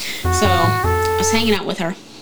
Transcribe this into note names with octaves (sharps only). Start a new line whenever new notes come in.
F2 F#4
F#2
A2
F2 A4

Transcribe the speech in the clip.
So, I was hanging out with her.